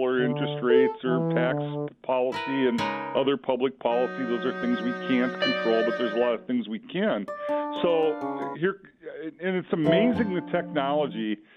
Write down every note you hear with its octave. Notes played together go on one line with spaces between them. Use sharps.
D3
A4
E3
D3
E4 A#4 B4
C#3 G#3 D#4 A#4 B4 C#5
F#3 D#4
D5
D5
D4
C5
B4
F5
C#3
B4
F3 G3 D#4 E4 B4 E5
F3 D4 C5 G5 A5